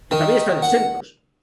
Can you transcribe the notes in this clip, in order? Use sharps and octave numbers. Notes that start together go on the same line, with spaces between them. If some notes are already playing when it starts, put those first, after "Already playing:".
D#3
F#5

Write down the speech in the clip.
también están exentos.